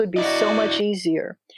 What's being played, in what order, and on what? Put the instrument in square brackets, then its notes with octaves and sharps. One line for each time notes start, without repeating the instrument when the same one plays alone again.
[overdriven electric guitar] E4 D#5 [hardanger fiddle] F#4 D5